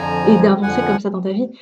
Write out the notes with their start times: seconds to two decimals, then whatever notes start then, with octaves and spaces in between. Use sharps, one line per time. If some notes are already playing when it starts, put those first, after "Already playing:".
Already playing: F2 D3 F3 G#5 A#5
0.62 F2 D3 F3 F#5 G#5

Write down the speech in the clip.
Et d'avancer comme ça dans ta vie.